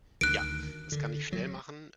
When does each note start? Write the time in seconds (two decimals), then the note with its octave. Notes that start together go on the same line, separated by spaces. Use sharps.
0.21 D2 D#3 F#6 D7
0.92 D3
1.32 F#3